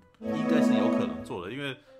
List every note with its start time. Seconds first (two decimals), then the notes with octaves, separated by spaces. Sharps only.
0.19 A3 B3 E4 C#5 D#5